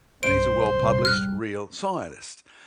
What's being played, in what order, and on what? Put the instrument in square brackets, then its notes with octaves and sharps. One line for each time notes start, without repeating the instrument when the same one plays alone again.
[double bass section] B1 G2 [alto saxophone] C5 [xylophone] D7
[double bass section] F1 C2 A#2
[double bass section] G#2 G3 [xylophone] F6 F#6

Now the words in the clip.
and he's a well published real scientist.